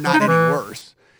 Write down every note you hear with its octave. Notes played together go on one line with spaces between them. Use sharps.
F3
D#4
G#3
E3